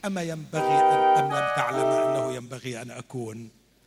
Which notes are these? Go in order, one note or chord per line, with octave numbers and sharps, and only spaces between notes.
B3 D#4 G4 A#4 B4 G5
D5 D#5 F#5 G#5
D#4 G4 A4 E5